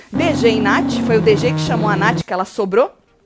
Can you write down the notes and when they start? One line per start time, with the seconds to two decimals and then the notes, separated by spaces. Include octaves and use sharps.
0.15 F#2 C#3 C4 D4
0.40 B3 C#4
0.66 B3 C#4
0.92 A#3 C4
1.10 E3 F#3
1.29 D3 E3
1.42 D3
1.48 D#3
1.67 D#3 F3